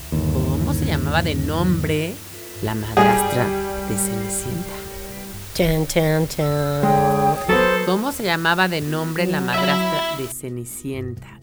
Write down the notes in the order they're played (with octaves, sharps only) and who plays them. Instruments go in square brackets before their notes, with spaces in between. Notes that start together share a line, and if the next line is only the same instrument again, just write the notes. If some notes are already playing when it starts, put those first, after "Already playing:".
[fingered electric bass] G1 D#2
[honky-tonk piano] G3 [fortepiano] G#4
[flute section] E6
[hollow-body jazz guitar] G#3 [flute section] C#5 G5 D#6
[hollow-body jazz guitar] F#3 B3 [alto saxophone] A4 [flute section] C5 D#6
[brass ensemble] F#3
[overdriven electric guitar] E4 E5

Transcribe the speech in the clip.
¿Cómo se llamaba de nombre la madrastra de Cenicienta? Chan, chan, chan. ¿Cómo se llamaba de nombre la madrastra de Cenicienta?